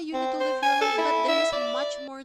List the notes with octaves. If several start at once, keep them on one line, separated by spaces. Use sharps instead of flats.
C4
C5
G#5
A4
E4
E5
D5